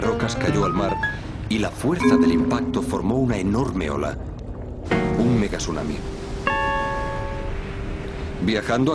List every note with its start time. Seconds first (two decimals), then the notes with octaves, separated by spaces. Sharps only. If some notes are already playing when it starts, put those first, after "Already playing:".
0.04 A#3
0.20 A#2
0.35 C4
0.47 D3
0.62 D#6
0.76 E3
0.89 A5
1.03 G#6
2.00 B3 C4 G#4
4.91 A2 D#3 F#3 A#3 F#4
6.47 C#5 A5